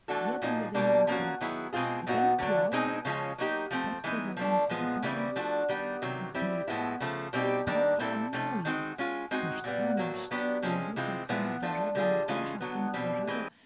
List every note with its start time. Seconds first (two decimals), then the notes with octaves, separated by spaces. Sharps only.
0.08 E3 A3 D4 F#4 A4
0.42 A#2 F3 A#3 D#4
0.74 B2 G3 A#3 D4
1.07 F3 A#3 C#4 F#4
1.41 D#3 F#3 B3 E4 G#4
1.73 B2 G#3 C4 F4 G#4
2.07 A#2 F#3 B3 D#4 F#4
2.38 D3 F#3 A3 D4
2.72 B2 G#3 C4 D#4 G#4
3.05 C#3 F3 G#3 C#4 F4
3.38 F#3 A#3 D#4 G4
3.71 F3 A3 C4
4.04 E3 G#3 B3 D#4
4.37 F3 A3 D4
4.69 A#2 F3 G#3 B3
5.03 C#3 E3 G3 C4 E4
5.36 F3 A3 D4 F#4
5.69 D#3 G3 B3
6.02 C3 D#3 F#3
6.35 G3 C4 E4
6.68 A2 F3 G#3 B3 E4
7.00 C#3 F3 A3
7.33 B2 G3 C4 D#4 G4
7.67 D#3 G3 A#3 D4
7.99 A#2 G3 C4 E4 A4
8.33 C3 F3 A3 C#4
8.65 D#3 G#3 C4 D#4 F#4
8.98 G#3 C#4 F4
9.31 G#3 C4 D#4 F#4
9.64 A#2 G3 B3
9.97 A2 F#3 A#3
10.31 F#3 B3 D4 G4
10.63 C3 F3 G#3 C#4
10.96 C3 E3 G#3 C4 F4
11.29 A#2 F3 G#3 B3 E4
11.63 F3 A3 D4 F4
11.95 D3 G3 C4 F4 G#4
12.28 C#3 E3 G#3 C#4 F4
12.61 D3 F#3 B3
12.94 B2 G3 C4
13.27 E3 G#3 C4